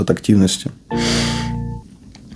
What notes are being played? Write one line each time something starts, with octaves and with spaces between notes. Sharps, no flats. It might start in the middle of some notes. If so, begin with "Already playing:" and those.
A#1 A#2 D3 F3 A#3 A5